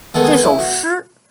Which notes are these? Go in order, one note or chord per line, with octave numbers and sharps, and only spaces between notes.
D#3 G#3 B3 A4
G#4
B4
E4
F#4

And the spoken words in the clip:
这首诗